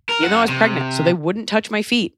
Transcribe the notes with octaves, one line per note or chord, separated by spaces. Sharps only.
A#4
F#2 F#5
C3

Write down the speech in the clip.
even though I was pregnant. So they wouldn't touch my feet.